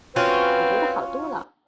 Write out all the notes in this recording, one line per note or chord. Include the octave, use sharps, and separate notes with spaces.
C4 C#4 F4 F#4 B4